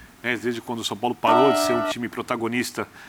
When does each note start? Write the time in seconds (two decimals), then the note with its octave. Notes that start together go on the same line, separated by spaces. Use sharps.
1.27 D4 A#4 E5 F#5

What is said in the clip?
né, desde quando o São Paulo parou de ser um time protagonista